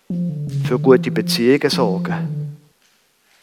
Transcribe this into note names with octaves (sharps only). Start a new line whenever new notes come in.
F3
D3
C#3
D3
F3
E3
F3
F3
E3
D3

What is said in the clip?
für gute Beziehungen sorgen.